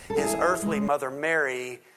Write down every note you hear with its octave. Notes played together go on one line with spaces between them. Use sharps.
A4
E2 E4 G#4
C#3 G#3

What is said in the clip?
His earthly mother, Mary,